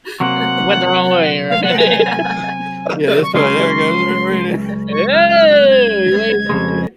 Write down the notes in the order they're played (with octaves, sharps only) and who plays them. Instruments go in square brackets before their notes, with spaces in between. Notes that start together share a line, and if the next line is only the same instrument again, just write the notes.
[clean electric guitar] C3 F#3 A#3 [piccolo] F#5
[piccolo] F5
F#5
G#5
C#6
[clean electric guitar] C#2 C#3 F#3 C#4 [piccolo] C6
[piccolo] C#6
F6
F6
F#6
G#6
[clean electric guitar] F2 C#3 G#3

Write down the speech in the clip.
Went the wrong way. Right? Yeah, this way. There it goes. Right, right in. hey.